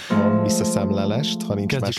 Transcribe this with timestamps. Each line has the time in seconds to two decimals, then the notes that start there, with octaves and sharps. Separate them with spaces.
0.10 F3 G#3 A3